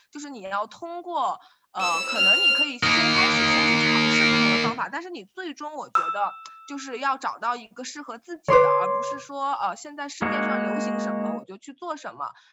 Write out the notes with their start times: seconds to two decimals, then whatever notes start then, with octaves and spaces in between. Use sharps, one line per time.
1.80 E6
2.18 F6
2.83 D#3 A#3
5.95 E6
8.48 D3 B4 C#5 C6 D6
10.22 G#3 A#3 F#4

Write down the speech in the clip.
就是你要通过。呃，可能你可以先开始先去尝试不同的方法，但是你最终我觉得就是要找到一个适合自己的，而不是说呃现在市面上流行什么我就去做什么